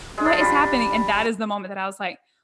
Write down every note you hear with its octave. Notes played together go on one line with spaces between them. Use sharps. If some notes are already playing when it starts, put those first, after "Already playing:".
G#3
D4
F3
G3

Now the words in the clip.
what is happening and that is the moment that i was like